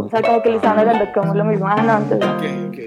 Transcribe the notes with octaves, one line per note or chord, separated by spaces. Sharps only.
C#5 E5
G3 G#3 D4 F#4 D#5
F#5 A5
E3
C#2 D3 A#3 C#4 D4 G5
D#3 G3 A#3 F4 C5 D#5